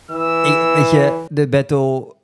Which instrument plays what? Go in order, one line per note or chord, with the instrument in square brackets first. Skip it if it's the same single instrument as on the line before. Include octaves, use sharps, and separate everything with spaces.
[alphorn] E3 [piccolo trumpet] E6